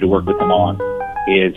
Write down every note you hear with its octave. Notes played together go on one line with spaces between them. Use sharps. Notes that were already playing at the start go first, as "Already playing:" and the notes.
F2
G#4
G#4
G2
B4
G5
G#5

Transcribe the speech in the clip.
to work with him on is